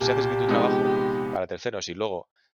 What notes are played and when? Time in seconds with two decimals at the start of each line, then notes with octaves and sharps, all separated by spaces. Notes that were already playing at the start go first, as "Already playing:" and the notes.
Already playing: C2 A#2 G3 A#3 G4
0.47 C3 F3 G#3 B3 D#4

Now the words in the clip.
Si haces bien tu trabajo para terceros y luego